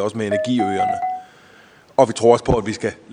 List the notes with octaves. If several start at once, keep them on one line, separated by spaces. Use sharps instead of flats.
D#5
F#5
F#5
F5
F#5